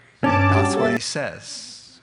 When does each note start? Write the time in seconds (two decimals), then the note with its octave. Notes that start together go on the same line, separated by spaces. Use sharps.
0.24 G2 C#4 A5 D6
0.50 F#3 G3
0.77 A#3 A4 E5 A5 A6